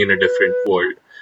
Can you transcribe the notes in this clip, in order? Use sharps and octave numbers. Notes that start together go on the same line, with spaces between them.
B4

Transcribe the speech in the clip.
in a different world